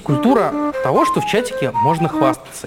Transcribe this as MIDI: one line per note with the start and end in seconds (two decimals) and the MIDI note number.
0.08 0.25 62
0.27 0.47 67
0.51 0.70 62
0.73 0.89 72
0.95 1.15 84
1.17 1.34 80
1.35 1.47 71
1.50 1.70 72
1.74 1.95 82
1.97 2.12 79
2.12 2.30 63